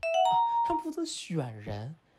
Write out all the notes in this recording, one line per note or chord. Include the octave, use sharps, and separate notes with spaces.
E5
F#5
A#5